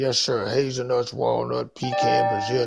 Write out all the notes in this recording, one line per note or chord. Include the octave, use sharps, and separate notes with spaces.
G5
D5
D#4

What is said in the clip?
yes, sir. Hazelnuts, walnut, pecan, Brazil